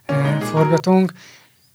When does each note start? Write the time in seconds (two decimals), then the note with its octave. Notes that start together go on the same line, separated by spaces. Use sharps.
0.09 A#2 C#4
0.25 G#3 D#4
0.41 A#2 G#4
0.57 F#3 A#4